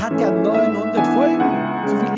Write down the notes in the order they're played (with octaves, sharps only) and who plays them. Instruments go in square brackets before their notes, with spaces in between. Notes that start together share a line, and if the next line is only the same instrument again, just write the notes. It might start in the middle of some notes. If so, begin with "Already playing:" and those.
Already playing: [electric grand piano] G#2 E5
E3 A3 C#4
G#2 E5
E3 B3 D4 G#5
C#2 F#5
C#3 G#3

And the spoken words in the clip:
hat ja 900 Folgen. So viel